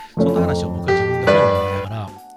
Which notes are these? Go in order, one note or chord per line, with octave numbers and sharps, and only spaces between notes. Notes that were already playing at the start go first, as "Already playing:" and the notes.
F3 A3 C#4
F2
G4
G2 B4 D5